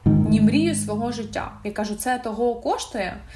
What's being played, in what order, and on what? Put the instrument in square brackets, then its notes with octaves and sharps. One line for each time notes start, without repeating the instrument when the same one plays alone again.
[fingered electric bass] G#2 D#3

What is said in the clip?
ні мрію свого життя. Я кажу, це того коштує.